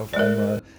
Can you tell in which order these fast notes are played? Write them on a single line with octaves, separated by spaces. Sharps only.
D5 G#3 A#4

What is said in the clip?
auf einmal,